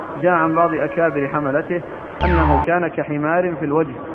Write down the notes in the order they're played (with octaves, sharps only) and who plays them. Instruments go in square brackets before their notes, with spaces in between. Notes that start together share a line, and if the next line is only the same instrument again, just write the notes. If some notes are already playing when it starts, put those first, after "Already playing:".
[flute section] C#5
[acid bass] D2 [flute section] A5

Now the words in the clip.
جاء عن بعض أكابر حملته أنه كان كحمار في الوجه